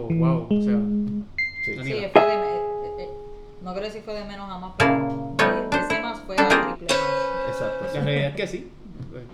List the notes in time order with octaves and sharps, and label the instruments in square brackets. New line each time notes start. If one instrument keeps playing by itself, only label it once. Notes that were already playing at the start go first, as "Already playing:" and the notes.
[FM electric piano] E3
G#3
C7
[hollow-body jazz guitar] G#4 E5
[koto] A#2 C#3 A#3 E4 F5 A5
G3 A3 B3 D#4 C#5
D4 C5
E4
G3 D4 A4
A#3 C4 F4 G4 G#4 A#4
[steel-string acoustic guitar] C#4 B4 [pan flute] C5